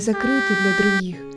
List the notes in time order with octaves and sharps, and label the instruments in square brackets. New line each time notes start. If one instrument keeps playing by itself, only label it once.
[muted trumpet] G4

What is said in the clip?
закрыты для других,